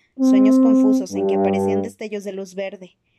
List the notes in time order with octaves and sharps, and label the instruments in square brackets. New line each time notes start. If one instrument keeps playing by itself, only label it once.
[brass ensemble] C4
G2